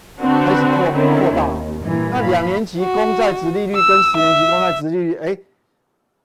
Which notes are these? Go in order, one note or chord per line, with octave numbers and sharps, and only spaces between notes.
D3 C4 D4 F#4 B4
D3 D#3 C4 C#4 E4
D#2
G2 A#2 E3
F5 B5
F#4
E6
E5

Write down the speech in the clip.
开始扩扩大哦。那两年期公债直利率跟十年期公债直利率，哎，